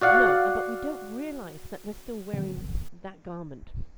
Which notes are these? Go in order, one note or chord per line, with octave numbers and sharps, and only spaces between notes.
F#4 D5 F5 F#5